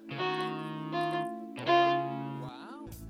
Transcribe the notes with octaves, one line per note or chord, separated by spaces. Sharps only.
C#3
D#3 F#4
F4
B2
C#3 F4